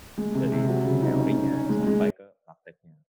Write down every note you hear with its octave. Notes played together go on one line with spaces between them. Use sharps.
G#3
C3
C3
F#3
C#3
D#4
C#4
C#4
C#4
G#3
G#3